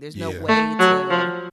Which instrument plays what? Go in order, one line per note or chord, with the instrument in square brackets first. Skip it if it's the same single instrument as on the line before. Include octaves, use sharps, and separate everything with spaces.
[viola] A3
F#3
F3